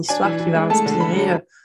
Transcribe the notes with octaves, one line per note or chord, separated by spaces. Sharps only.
D4 G#5
E3
E3
G#3
A3 A5
D3
D3 B5
F#3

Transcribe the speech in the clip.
histoire qui va inspirer euh,